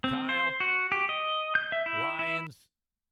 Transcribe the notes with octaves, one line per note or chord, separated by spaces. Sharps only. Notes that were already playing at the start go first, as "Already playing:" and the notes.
C4
C5
F#4
G4
D#5
G6
E5
E4
E4